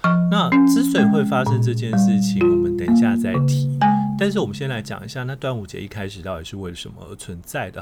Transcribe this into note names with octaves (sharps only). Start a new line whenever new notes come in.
F3 C#6
C#4
G#3
A#2
G3
F4
A#3
C#3
G#3 G#5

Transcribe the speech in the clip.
那之所以会发生这件事情，我们等一下再提。但是我们先来讲一下，那端午节一开始到底是为了什么而存在的？